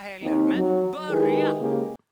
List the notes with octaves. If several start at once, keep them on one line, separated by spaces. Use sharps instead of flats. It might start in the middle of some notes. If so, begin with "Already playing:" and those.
D#2 C4 D#4
F#3
D#3 G#3 E4 G4 G#4 B4
C#3 G#3 A#3 G4 G#4